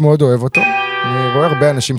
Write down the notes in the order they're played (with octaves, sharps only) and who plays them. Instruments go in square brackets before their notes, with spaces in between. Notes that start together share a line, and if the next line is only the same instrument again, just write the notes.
[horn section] B2 G4 [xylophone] D#7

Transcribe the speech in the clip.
מאוד אוהב אותו. אני רואה הרבה אנשים